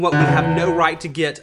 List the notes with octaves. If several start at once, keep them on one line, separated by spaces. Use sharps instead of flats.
D3
C#3
E2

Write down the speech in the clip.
what we have no right to get